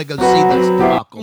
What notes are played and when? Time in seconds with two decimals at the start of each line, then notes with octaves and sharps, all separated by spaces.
0.18 F#3 C4 F#4 B4
0.49 F#3 C4 F#4 B4
0.79 B3 E4 G4 C5 E5